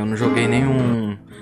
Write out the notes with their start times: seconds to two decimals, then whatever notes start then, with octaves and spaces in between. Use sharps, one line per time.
0.21 G#3 C4 D4 G#4
0.36 A#3 G#4 F5
0.57 D#2
0.79 A2 C#3 G3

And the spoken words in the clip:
Eu não joguei nenhum